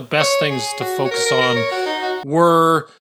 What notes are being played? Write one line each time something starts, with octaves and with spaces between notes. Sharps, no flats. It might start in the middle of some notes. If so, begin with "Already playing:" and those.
C#5
G#4
F#4
C#5
A#4
A#4
A#4
C#5
F#4
D#4
F#4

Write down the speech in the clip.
best things to focus on were